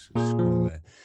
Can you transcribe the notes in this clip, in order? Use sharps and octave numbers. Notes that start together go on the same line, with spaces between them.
A#2 G#4
F3